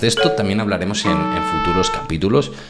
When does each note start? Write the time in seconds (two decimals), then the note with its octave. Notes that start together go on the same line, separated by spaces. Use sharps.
0.17 A4 C#5 F#5
1.05 F#3 D#4 A4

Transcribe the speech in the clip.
De esto también hablaremos en, futuros capítulos,